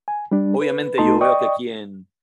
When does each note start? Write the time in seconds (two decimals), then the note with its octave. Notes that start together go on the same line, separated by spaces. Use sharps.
0.08 G#5
0.31 G3 D4
0.61 B4
0.98 C2 A3 D#4 A4 A5 C6
1.21 D5 D#5 G5 C#6 D#6